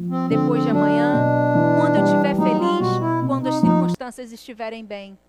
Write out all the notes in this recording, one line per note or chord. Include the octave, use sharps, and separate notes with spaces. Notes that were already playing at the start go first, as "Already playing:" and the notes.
Already playing: F3
C4
D3 C4
C4
F#3 D4
B2
E3
G3
F#3 D#4
F4
B2 F#4
E4
C3
D#4
F3 D#4